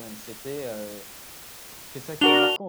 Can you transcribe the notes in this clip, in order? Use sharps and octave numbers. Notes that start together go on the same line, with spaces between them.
D4 F#4 A#4 F7 G7